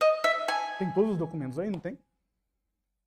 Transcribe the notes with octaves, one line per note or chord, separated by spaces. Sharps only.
D#5
E5
G#5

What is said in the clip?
Tem todos os documentos aí, não tem?